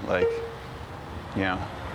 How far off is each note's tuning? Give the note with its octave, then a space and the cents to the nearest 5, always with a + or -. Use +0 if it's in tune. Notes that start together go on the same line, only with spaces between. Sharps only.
A#4 -20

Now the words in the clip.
Like you know,